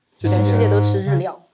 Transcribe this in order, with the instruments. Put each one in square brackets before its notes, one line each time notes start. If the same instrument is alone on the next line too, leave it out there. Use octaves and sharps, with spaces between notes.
[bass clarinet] G#2
C#3